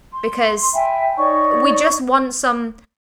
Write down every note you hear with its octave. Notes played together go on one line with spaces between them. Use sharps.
C6
E5 G5 G#5 B5
D#4 C#5 D5 C#6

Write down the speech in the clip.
because we just want some